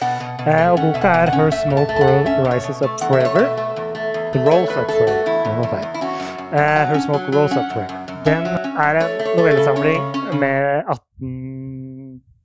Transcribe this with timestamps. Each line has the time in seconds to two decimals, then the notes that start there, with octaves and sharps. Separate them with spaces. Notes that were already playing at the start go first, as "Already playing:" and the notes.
0.01 B2 F#5
0.20 B2
0.39 B2
0.58 A3
0.77 C#4 F#5
0.94 B2 E5
1.01 F#5
1.14 B2
1.26 F#5
1.33 C#4
1.52 A3 E5
1.70 B2
1.77 A5
1.89 A3
1.96 A5
2.01 F#5
2.08 A3
2.26 C#4 E5
2.45 B2
2.51 C#5
2.63 B2
2.83 A3
3.01 E2 F#5
3.13 E5
3.20 A3 C#5
3.35 B2 E5
3.57 A3
3.76 E2
3.95 A3
4.14 E2
4.33 A3
4.46 E5
4.51 A3 C#5
4.70 E2 B4
4.89 A3 A4
5.07 A3 F#4
5.26 E2 E4
5.45 E2
5.63 E2
5.82 E2
5.94 E4
6.01 C#4 F#4
6.20 F#2
6.38 F#2
6.58 F#2
6.68 A5
6.76 F#3 F#5
6.94 C#4
7.14 F#3
7.32 F#3
7.51 C#4 F#5
7.70 F#2
7.89 F#2
8.08 F#2
8.26 C#4 E5
8.45 F#3
8.64 C#4
8.83 F#2
9.00 A3 C#5
9.19 A3
9.25 C#5
9.38 A3
9.51 A4
9.57 C#3
9.76 C#4 C#5
9.94 C#3
10.14 C#4
10.32 C#3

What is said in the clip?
Eh, og boka er Her Smoke Rises Up Forever. Rose Up Forever. Det var feil. Eh, Her Smoke Rose Up Forever. Den er en novellesamling med 18